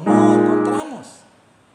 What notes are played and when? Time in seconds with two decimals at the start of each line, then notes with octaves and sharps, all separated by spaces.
0.06 A#2 G#3 D#4